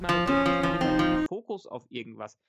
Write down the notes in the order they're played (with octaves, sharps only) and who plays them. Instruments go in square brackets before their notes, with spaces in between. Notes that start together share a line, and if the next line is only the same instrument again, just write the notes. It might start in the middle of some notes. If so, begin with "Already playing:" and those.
[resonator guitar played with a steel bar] F3
[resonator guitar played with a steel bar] F3 [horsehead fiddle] C#4
[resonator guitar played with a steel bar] F3
F3
[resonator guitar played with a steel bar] C4 [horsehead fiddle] D#4
[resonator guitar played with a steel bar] F3